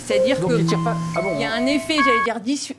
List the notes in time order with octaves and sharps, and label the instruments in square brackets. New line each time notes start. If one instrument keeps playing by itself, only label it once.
[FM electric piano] C5
E3
[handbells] C6
[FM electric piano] E5 C#7
[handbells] C#6 G#6 C#7